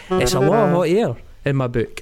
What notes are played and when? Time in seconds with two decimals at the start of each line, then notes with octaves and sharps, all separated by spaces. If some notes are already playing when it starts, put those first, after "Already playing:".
0.11 F#3
0.20 B2
0.30 F#3
0.40 G3
0.49 D3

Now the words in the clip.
it's a lot of hot air in my book.